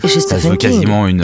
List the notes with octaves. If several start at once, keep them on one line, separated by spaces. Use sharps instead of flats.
G4